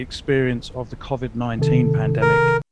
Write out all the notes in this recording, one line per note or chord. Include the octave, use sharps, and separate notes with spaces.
C3 D#3 A4
A#4